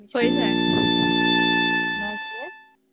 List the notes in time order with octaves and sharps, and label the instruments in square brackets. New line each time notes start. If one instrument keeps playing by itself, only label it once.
[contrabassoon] A#1 [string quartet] A5